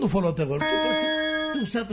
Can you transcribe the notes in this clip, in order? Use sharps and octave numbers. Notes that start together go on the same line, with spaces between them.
D#4 G#6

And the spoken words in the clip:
não falou até agora? Porque parece que tem um certo